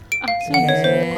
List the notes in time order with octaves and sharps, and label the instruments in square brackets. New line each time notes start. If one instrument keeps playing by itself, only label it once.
[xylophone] D7
F5
D#7
F#5
C#5
C5